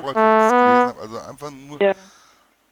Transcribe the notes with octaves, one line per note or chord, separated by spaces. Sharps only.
A3
B3